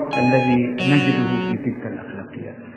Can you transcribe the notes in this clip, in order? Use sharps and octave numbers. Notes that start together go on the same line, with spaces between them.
G#5
F#3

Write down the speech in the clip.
الذي نجده في تلك الأخلاقيات.